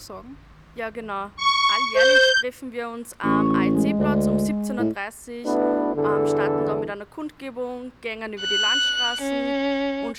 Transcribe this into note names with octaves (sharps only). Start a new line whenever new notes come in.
C#6
C5 G6
A1 C#6
G#3
D2
A2
A3 B3 D4 E4 F#4 B4
E2 G2 D3 E3 A4
F#6
C#4